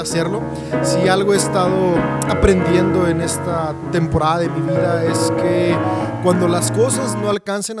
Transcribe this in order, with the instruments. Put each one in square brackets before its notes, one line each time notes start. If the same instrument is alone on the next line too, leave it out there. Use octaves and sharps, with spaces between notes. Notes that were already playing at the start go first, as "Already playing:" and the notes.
Already playing: [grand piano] D#2 [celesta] A#4
[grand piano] C#3 E3 B3 D#4
D#2
[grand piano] C#3 E3 B3 D#4 [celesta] D#5
[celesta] C#5
B4
[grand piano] D#2 [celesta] A#4
[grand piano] C#3 G#3 B3 D#4
D#2
C#3 G#3 B3 D#4
[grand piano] F#2 [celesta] A#4
[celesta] B4
A#4
[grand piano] C#3 E3 A#3 E4
F#2
C#3 E3 A#3 E4
E2
C#3 E3
E2
C#3 E3
[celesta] C#5
[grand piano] A#1 [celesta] B4
[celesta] B4
[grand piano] G#2 E3 A#3 C#4 [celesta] A#4
[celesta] B4
B4
[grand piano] A#1 [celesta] C#5
[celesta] D#5
[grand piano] G#2 E3 A#3 C#4
[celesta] F#5
[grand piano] A#1 [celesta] G#5
[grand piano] A#2 G#3 D#4
A#1
A#2 G#3 D#4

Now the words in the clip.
hacerlo. Si algo he estado aprendiendo en esta temporada de mi vida es que cuando las cosas no alcancen